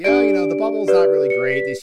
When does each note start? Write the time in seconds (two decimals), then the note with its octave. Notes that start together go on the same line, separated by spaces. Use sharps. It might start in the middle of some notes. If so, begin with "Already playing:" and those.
0.04 D4 G4 D5 D7
0.88 G4 B4 D5
1.30 C#7
1.50 B6